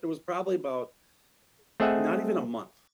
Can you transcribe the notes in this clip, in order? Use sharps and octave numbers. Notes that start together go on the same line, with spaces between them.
A3 C4 G#4 D#5 E5 F#5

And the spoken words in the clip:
It was probably about not even a month,